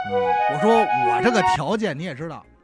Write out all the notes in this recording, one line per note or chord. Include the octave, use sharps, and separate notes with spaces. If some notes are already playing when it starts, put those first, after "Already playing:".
Already playing: F#5
B4
G#5
D#5
D#5
G#5
G#5
F#4
F#4
F#4
A#5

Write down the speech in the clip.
嗯我说我这个条件你也知道。